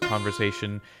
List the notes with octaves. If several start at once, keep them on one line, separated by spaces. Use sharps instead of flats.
F4